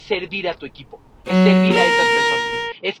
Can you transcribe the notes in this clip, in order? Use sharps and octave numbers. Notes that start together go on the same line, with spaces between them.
F#3
A#4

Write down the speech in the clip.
servir a tu equipo, es servir a esas personas, es